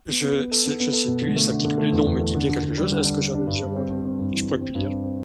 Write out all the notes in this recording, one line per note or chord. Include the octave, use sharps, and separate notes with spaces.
B3
B3
B3
A4
B3
B3
A4
B2
D3
A3
D3
D3
A3
E2
E2
A3
D3
D3
D3
G3
D3
D4
D3
D4
G2
G3
C4
C4
C4
G2
E3
G3
C4
G2
C4
C4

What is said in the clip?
Je je sais plus, ça me dit que le nom me dit bien quelque chose. Est-ce que j'en ai déjà mangé? Je pourrais plus dire.